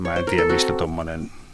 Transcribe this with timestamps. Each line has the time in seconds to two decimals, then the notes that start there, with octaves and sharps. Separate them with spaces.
0.05 C#5
0.16 C5
0.27 A#4
0.38 A4
0.49 C4 F#4